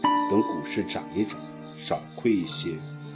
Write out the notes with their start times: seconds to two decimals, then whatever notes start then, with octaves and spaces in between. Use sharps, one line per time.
0.04 D4 B5